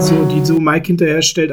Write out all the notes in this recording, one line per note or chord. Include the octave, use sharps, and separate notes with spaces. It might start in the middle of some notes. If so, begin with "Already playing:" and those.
Already playing: D#3 F#3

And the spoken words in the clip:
So, die so Mike hinterherstellt.